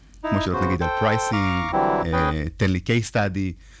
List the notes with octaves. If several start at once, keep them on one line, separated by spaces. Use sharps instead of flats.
D#4 E4
C#3 B3 F#4 C5
A4 C5 G5
F5 A#5 C#6 D6 F6
D3 E3 F#3 G3 C4 E4
C#4 G#4 B4 G5 G#5